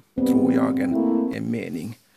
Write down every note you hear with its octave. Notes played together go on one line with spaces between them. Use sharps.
G2 G3 B3 C4
A3 A#3 E4